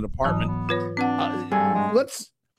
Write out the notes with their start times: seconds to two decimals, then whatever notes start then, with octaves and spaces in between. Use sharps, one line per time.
0.24 G#2 E3 F#3 D#4
0.48 B3
0.69 F4 B4 C#5
0.97 C4 D4 B4 F#5
1.51 G2 G#4 A4
1.75 G#3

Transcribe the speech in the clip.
department. Uh, let's